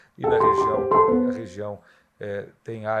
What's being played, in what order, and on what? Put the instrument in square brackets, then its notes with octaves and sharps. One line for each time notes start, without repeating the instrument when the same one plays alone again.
[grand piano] A4 [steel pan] G5
[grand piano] G4 [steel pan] C6
[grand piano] G4 [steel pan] C6
[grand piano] G4 [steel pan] C5
[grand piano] A4 [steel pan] C6
[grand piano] B3 [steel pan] C5